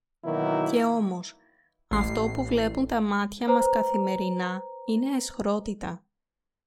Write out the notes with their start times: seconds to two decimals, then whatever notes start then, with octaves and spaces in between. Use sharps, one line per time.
0.25 B2 D#3 E3 F#3 A#3 E4
1.91 A1 C7
3.47 B4 C5 A#5